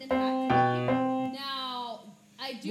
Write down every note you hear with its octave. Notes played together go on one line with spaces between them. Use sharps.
C4
B2 G5
C4